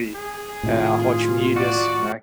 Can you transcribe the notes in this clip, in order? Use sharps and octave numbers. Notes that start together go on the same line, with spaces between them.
G#4
A2 C3 D#3 F4
F#4 D5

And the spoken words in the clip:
aí é, a Hot Milhas, né,